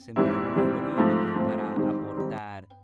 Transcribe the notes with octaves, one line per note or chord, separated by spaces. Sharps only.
G#2 E3 G3 C4 E4
G#2 E3 G3 C4 E4
G#2 F3 A3 C4
G#2 F3 A3 C4
G#2 D#3 G3 C4 D#4
D#3 G3 C4 D#4